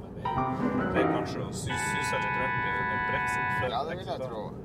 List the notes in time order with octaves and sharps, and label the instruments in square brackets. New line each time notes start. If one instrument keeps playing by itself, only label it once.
[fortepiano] G5 A#5 B5
C3 C4 D6
G#3 B3 C4 D4
F#2 A#4 E6 F#6
A1 D#4 G4 D#6
[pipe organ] F#5 G#5 A5 B5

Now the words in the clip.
men de drev kanskje og sus, susa litt rundt under brexit. Før Ja, det vil jeg tro.